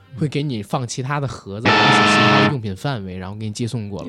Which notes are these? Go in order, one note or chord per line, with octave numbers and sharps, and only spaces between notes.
G#2 A4